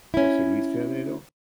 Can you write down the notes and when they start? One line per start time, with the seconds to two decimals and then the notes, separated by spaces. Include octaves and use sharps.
0.14 C#4 E4